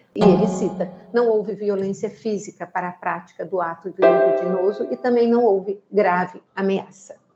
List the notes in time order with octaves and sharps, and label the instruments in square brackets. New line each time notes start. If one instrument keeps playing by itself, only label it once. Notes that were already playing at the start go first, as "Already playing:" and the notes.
[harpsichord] F#3 G#3 A3 C4 C5
[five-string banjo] G4 C5 E5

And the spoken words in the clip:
E ele cita: não houve violência física para a prática do ato libidinoso e também não houve grave ameaça.